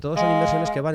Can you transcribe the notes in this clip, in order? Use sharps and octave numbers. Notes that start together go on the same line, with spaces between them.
G#3 F5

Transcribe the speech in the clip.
todo son inversiones que van